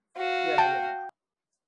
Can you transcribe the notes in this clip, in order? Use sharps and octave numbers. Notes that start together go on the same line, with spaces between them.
F#4 F5
G5 A5